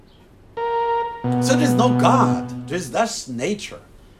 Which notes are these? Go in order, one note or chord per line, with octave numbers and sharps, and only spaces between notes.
A#4
B2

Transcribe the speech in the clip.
So there's no God, there's just nature,